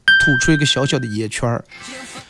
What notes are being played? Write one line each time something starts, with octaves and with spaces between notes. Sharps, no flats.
G6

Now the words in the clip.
吐出一个小小的烟圈儿。